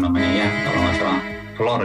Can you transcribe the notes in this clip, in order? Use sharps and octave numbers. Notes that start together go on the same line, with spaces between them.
G#3 E4